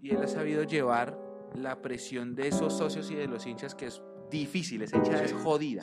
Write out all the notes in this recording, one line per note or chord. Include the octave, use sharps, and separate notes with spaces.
G#3 B3 G4 C#5
G3 C#4 E4
B2 G#3 D#4 G4 B4